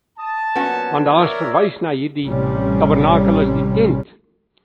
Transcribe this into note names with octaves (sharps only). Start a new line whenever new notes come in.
A5 D#6
A#2 F#3 B3 C#4 F#4
A#4 C#5 D5 E5
A1 C3 G3 C#4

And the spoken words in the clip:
Want daar is verwys na hierdie tabernakel as die tent.